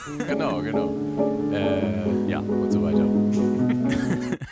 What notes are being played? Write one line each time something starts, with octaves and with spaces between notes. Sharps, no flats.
D3
A3 C#4 G#4 D5
D3
A3 C#4 G#4 D5
D3
A3 C#4 G#4 D5
D3
A3 C#4 G#4 D5
G#2
G#3 B3 F#4
G#2
G#3 B3 F#4
G#2
G#3 B3 F#4
G#2
G#3 B3 F#4
B2
A3 C#4
B2